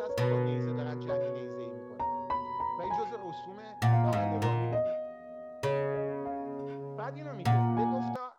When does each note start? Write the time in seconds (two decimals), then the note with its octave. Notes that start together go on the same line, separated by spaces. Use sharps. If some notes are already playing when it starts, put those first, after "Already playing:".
Already playing: A#4 B4
0.09 C#5
0.17 B2 B4
1.08 C#5
2.00 A#5
2.30 B5
2.60 A#5
2.84 A#5
2.90 G#5
3.82 A#2 F#5
3.93 F5
4.04 D#5
4.13 G#2 F5
4.42 A#2
4.73 D#5
5.63 C#3 C#5
5.94 D#5
6.25 F5
7.45 A#2 F#5
7.77 G#5